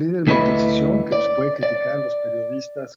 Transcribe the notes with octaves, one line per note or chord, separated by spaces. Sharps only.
D2 A3 E4 B4 D#5 B5
D5
D5